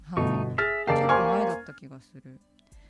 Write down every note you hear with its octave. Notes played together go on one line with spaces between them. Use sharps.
G1 B2 A3 D#4 C#6
G#4 E5 F6 A6
F#1 A#3 G4 D5 A5 D6 C7
C5 G#5 C6 C#6 F6 G#6